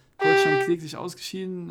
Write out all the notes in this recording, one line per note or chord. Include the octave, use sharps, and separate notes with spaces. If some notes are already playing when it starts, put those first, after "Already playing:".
G4